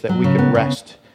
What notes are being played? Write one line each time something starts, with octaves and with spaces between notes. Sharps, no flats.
F#3
C#3
B3
C#3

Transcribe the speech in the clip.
that we could rest